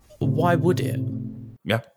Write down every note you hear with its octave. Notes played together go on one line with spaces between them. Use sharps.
A2 C3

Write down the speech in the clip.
why would it Yeah.